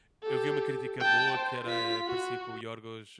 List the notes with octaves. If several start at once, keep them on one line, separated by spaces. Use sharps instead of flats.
G4 A4
G5 A5
C5
F4 B6
F#4